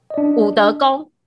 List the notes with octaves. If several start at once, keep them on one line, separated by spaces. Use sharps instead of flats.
D4 D5 D#5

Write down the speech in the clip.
武德宫